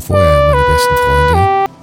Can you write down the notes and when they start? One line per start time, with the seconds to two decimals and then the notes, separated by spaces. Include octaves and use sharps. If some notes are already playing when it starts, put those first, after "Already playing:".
0.13 D5
0.54 B4
1.34 G4